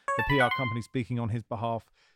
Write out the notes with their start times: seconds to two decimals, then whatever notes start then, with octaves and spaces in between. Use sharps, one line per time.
0.08 C#5
0.19 A5
0.30 B5
0.40 F#5
0.51 C6